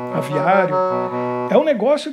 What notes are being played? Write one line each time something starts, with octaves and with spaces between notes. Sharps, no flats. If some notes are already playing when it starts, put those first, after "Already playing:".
Already playing: B2
F#3
F#3
F#3
F#3
B2
B2